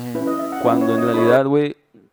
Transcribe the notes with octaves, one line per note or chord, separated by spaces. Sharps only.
C#4 E4 B4
D#5
E5
F#5
C#4 E4 B4
C#5
D#5
D#4 A4 C#5 B5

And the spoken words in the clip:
Cuando en realidad, güey,